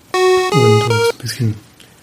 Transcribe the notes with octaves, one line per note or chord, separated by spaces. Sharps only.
F#4
G#4
A#4